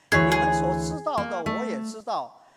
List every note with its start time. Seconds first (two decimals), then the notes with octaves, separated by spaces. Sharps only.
0.12 D2 E3 G#4 C#5
0.32 G#4
1.17 A#3
1.46 A3